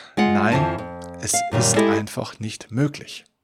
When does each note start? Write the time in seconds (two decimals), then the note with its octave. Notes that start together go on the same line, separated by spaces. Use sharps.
0.17 G#3 F4 F#5
0.52 F2 E3 F3 A5
0.78 F2
1.34 F5
1.51 F#2 A#2 D#3 G3
1.76 G#3 E4 G4 A4 D#5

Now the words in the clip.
Nein, es ist einfach nicht möglich.